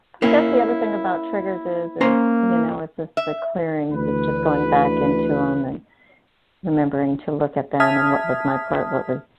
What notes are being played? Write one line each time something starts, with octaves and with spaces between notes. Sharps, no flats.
A#3 C#4 E4
A#3 C#4 C5 A#5
E5
D2 E3 B4
E5 A5 D#6 F6 G#6 B6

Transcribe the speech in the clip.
I guess the other thing about triggers is, is you know, it's just the clearings. It's just going back into them and remembering to look at them and what was my part, what was